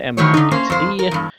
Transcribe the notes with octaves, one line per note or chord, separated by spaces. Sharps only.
D#3 E3 F#3 A3 C5 C#5
D3 D#4
A#3 C#4 C5
F2 C5
A#4
E2 G2